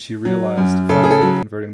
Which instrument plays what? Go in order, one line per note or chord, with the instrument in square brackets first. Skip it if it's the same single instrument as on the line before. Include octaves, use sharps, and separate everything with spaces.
[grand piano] F#3
F#2
C#3 A4
G#4
A4
F#3